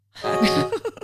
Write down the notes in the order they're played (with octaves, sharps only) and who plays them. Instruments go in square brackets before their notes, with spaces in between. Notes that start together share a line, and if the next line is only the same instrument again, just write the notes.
[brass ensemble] F#4 G#4 C#5 D#5